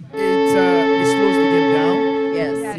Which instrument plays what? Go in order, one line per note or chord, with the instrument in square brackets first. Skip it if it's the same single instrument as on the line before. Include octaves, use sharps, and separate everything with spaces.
[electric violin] C#4 A4